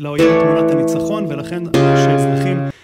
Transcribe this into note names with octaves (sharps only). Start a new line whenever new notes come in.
E3 A3 C#5 D5
C#3 F4 G4 D#5